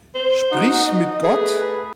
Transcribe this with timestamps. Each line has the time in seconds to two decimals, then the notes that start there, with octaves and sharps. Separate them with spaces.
0.15 C5
0.52 D#4 F#4
0.86 D#5
1.24 A3 G#4 B4